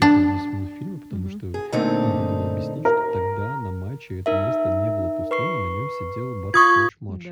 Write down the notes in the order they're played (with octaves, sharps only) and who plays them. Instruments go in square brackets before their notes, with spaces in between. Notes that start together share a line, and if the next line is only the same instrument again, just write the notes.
[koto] D4
[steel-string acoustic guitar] G#4
A#2 D3 A3 C4 D#4
[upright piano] A#4
[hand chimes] D#4 A#4 E5
B4 C#6 C7
[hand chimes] F4 [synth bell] C#6 D#6 G#6